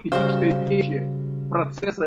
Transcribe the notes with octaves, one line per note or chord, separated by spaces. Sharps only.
C#3 F#3 G3 C4 F#4 C5 F5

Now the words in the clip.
физической вещи, процесса